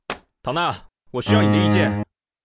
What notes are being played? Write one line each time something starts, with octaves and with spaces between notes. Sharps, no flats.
G#2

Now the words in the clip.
唐娜，我需要你的意见。